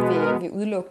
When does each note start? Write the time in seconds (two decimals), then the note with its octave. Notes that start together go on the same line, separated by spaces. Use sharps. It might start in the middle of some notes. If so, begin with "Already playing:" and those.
Already playing: B2 G#3 B3
0.14 A#4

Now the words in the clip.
vil, vil udelukke